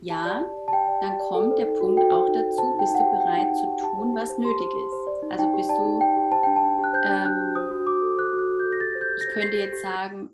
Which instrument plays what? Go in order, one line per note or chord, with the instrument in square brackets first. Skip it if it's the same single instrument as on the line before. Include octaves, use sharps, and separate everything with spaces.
[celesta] G4 A5
D5
G4
D5
A5
G4 G5
D5
G4
D5
A4
C5
D#4
F#4
A4 G5
C5
D#4
F#4
C5 A5
D#4 G5
D#4 F#5
G5
G4
C5 G5
D#4
D#4
G4
G4 A5
C5
G4
C5
G4 C6
C5
G4
C5
D5
D#4
D#4 G5
G4
D5 A5
D#4
D#4 G5
G4
C5 A5
D4 G5
A5
D4
G4
F#6
C5 G6
D4
D4 F#6
G4
C5 D#6
F#4
F#4 D6
A4
C5 F#6
F#4
F#6
F#4
A4 G6
A#6
G4 A6
C5
G6
G4
A#6
C5
A#6
G4 C7
C5
G4